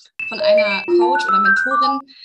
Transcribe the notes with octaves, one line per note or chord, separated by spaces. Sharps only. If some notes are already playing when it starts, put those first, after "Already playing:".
E7
D#5
D7
E7
F4
A5
F#6
E6
G6
F#6
D6
G#5